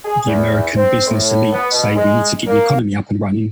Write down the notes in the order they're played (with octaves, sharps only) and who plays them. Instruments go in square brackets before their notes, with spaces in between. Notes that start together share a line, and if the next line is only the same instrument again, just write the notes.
[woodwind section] G#4
E2
C4
A2
B3
B2
G#3
A#3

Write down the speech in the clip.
the American business elite say we need to get the economy up and running.